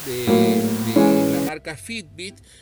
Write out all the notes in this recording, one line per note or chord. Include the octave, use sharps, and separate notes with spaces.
A2 F#3 A#3
E3 G#3 C#4